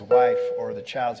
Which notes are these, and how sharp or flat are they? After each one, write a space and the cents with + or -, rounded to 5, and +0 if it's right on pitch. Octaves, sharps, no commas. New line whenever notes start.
B4 -5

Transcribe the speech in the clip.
wife or the child's